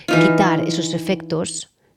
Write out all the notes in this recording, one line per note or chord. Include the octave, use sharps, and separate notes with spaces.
E3 D#4 F4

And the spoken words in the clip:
quitar esos efectos